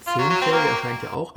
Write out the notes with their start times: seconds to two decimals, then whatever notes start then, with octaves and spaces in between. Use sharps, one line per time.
0.07 F4
0.18 F#3
0.30 F#3
0.41 C4
0.53 A#3